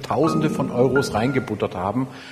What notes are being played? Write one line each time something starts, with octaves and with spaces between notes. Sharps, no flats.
C#6
D#2 D#3 F#3 A3 D#6
F6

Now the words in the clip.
Tausende von Euros reingebuttert haben,